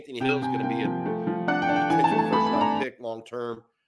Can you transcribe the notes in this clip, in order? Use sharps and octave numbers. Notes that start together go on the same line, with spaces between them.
C3 G5
C3 G#5
A#3 G5
F3
A3
F3
D4 F#5
G5
D4
G5
E3 G#5
A5
A3
A5
A3 B5
B5
D4
A#5